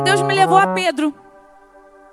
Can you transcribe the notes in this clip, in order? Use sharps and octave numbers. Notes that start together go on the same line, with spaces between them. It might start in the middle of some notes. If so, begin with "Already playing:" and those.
Already playing: C#3
D#3
E3
F#3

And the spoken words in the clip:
Deus me levou a Pedro.